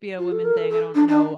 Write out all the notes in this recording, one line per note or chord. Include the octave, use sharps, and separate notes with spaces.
F4
A4
A#4
A4
A4
D4
D4